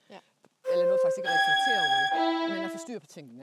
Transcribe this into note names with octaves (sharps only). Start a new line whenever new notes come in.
C5
G5 G#6
E4